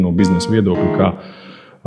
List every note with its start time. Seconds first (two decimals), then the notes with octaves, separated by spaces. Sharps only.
0.18 A#3 A#4
0.74 D#3 F3 G#3 A3